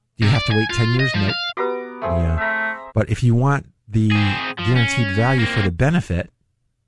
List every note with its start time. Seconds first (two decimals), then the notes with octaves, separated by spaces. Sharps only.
0.23 C3
0.35 D5
0.52 G#5
0.70 F4
1.00 D#5
1.14 F3
1.30 F5
1.57 B3 F#4 G4 B4 A#5 D6
2.02 A3 C4 G#4
2.38 A3 E5 A#5
4.12 C4 G#4
4.59 F3
4.76 C#4
5.39 A#3 C4